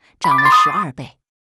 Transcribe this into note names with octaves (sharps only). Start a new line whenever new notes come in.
B5
D6
A6
C6
D#6